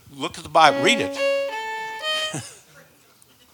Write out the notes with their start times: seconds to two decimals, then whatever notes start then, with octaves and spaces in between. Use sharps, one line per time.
0.63 C#4
1.15 C#5
1.50 A4
2.02 D#5